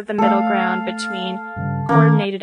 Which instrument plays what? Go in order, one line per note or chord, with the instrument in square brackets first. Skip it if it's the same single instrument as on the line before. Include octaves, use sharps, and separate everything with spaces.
[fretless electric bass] A3 [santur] A4 F5
[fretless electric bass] G2 C#3
[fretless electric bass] D#3 C#4 [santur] A#3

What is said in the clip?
of the middle ground between coordinated